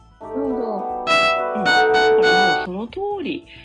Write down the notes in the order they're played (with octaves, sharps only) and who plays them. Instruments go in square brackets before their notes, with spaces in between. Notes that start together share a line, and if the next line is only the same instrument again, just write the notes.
[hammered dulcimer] A3 D#4 G4
G3 B3 F#4
G3 B3 F#4
[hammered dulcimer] G3 B3 F#4 B4 [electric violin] E5
[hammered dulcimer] G3 B3 F#4 B4
[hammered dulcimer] A3 D#4 F#4 A4 [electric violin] F#5
[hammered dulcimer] A3 D#4 F#4 A4 [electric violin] F#5
[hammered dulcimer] G3 C4 F#4 [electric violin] F#5